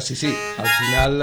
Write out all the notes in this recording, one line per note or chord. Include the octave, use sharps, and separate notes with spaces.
G#3
F5 G#5 A#5
B4